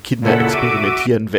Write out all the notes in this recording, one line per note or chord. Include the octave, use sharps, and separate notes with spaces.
A#2 C#3 E4 A4 F#5 B6
F#4 E5 D6 D7 D#7